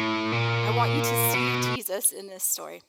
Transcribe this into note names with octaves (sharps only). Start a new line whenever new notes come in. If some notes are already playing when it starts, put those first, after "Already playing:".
Already playing: A2
A#2
B2